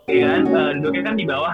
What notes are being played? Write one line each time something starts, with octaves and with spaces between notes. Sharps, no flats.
F#2 C#4 F#4
C#4 F#4
D#3 G#3 C#4 D#4
C#4 F#4
F#2 C#4
D#3 G#3 C#4
F#2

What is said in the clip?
ya kan, Eh, duduknya kan di bawah